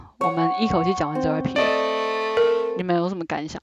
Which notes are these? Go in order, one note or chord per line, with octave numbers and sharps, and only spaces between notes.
C#5 F#5
C4
A3 D5 D#5
A#4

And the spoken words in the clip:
我们一口气讲完 JYP 了。你们有什么感想？